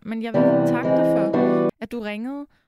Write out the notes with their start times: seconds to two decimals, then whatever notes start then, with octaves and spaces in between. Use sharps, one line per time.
0.34 E2 C3 E3 G3 B3
0.83 E3 G#3 C4
1.33 E3 G3 B3 D4 F#4